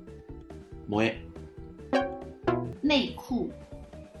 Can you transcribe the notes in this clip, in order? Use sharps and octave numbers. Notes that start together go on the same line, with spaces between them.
C4 F#4 C#5 G5
B2 E4 F4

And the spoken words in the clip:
萌え、内裤，